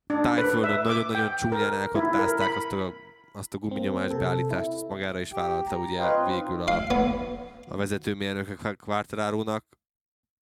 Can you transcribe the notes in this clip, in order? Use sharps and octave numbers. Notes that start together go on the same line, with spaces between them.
D4
B4
E5
D6
G5
A#4
E4
A#4
B5
A#3 C4
C3 A4
E4
G4 G5
A#5
F4 B4 C#5 D#5 F5 G5
C4 F4
D#4
F5
B3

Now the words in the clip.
tájföldön nagyon-nagyon csúnyán elkottázták azt a, azt a guminyomás beállítást, azt magára is vállalta ugye végül a, a vezetőmérnök Quartararo-nak,